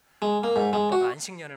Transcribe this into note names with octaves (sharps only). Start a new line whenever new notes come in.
G#3
A#3
G#2
G#3
F#4